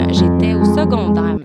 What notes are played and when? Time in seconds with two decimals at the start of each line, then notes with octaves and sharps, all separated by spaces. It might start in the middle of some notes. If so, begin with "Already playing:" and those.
Already playing: F2
0.17 F2
0.38 F3
0.61 G#3
0.84 F2
1.06 G#3